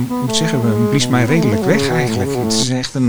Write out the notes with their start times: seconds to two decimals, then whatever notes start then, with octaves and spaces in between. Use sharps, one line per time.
0.09 B3
0.27 A3
0.64 G#3
0.99 B2
1.11 A2
1.27 B3
1.35 A3
1.44 G#3
1.53 A3
1.62 F#3
1.71 C#3
1.89 B2
2.08 A2
2.16 B2
2.25 C#3
2.35 B2
2.43 A2